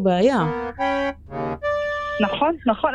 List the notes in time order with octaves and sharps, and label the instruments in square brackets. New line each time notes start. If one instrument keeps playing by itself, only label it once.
[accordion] A#3 B3
C#4 C#5 G5 B5
D#2 C#3
D5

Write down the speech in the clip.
בעיה. נכון, נכון.